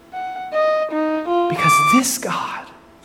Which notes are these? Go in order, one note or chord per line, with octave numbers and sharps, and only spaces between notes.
F#5
D#5
D#4
F4
D6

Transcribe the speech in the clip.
Because this God